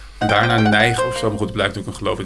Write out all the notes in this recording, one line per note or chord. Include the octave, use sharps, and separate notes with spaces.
D#4 F#5
G5
F#5
C4 G5
F#5
G3 G5
F#5
G5
G3 F#5
F#3 C5
A#3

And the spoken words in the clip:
daarna neig of zo. Maar goed, het blijft natuurlijk een geloof.